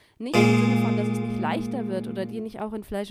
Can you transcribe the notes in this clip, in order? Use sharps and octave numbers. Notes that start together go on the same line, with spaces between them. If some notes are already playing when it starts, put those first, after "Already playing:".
A#2 G#3